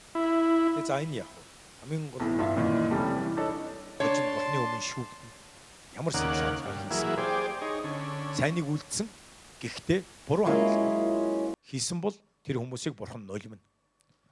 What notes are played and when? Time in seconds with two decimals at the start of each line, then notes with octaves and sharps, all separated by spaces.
0.15 E4
2.20 B1 A2 E3
2.39 G2 F4 E5
2.56 F#2 A#2 D#3 E3
2.90 F1 E3 G3 A3 C#4
3.17 E3
3.37 D4 D#4 A4 C#5
4.00 D4 C#5 A5 C6
6.14 D#2 C#3 A#3 D5 F#5
6.65 G2
6.91 E3 F#3 A#3 E4 G#4
7.18 G4 G#4 C5 D5
7.62 D#4 G#4 C#5
7.84 D3 C#4
10.46 F#3 G#3 A#3 C#4 E4 F4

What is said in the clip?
Гэхдээ за энэ яг уу хамгийн гол нь бид нэр хожин бурхны өмнө шүүгдэн ямар сэтэл хандлагаар хийсэн бэ? Сайныг үлдсэн. Гэхдээ буруу хандлагаар хийсэн бол тэр хүмүүсийг бурхан нулимна.